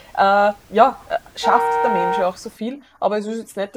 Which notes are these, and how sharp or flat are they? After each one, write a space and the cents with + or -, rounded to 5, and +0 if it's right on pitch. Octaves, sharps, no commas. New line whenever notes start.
A#4 +0 G5 -30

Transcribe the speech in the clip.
äh, ja, äh, schafft der Mensch ja auch so viel, aber es ist jetzt nicht